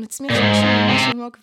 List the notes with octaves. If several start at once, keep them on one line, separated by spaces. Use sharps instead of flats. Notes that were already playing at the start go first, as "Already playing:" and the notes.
A#2
G#2
G#2
C3